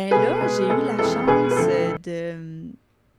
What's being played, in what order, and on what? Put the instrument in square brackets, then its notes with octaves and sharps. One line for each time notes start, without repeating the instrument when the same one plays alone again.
[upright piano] B2 A3 G#4 B4
B2 G#3
B2 G#3 A4
F2 E3 G#3 A4
B2 G#3 G#4 B4
B4
F2 D3 F3 A3 A4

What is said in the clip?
Ben là, j'ai eu la chance euh, de.